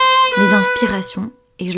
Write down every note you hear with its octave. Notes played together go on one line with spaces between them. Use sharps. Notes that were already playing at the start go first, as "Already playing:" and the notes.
Already playing: C5
B4